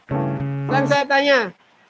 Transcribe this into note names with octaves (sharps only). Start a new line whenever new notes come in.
G2 C#3 E3 A3 C#4
C#3
D3 A3 D4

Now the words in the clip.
Sekarang saya tanya,